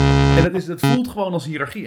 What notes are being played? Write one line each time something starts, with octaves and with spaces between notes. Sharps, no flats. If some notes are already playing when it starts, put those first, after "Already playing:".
Already playing: C#2 C#3
C#3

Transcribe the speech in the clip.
En dat, is, dat voelt gewoon als hiërarchie.